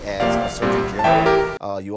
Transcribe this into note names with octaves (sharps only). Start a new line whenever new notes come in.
C2 C3 F3 A#3 D5 F5
C2 A#2 G3 C4
A5
A1 A2 E3 E5 G5
G4 A#4